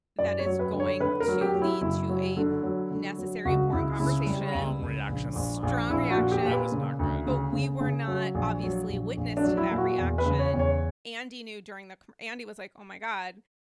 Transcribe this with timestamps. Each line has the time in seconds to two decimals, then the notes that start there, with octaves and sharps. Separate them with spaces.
0.19 F#2 D5
0.39 C#5
0.46 F#3
0.59 B4
0.73 D3
0.80 C#5
1.00 D3 B4
1.20 A#4
1.28 F#3
1.41 G4
1.54 F#3
1.62 E4
1.81 F#1 E4
2.09 F#3
2.37 D3
2.63 F#3
2.91 D3
3.18 F#3
3.45 C#2 F#4
3.73 C#2 E4
4.00 C#3 E4
4.26 G3
4.54 C#2
4.81 C#2
5.09 A#1
5.36 A#1
5.63 A#1
5.90 A#1 E4
6.10 F#4
6.17 A#2
6.31 G4
6.45 A#2
6.52 B4
6.72 C#3
6.99 D2
7.26 C#3
7.53 C#3
7.81 C#3
8.07 F#3
8.35 A#1
8.63 F#3
8.89 A#1
9.17 A#1
9.37 D4
9.44 F#3
9.57 E4
9.71 A#2
9.78 F#4
9.98 E2
10.18 B4
10.26 C#3
10.39 C#5
10.53 E2
10.59 C#5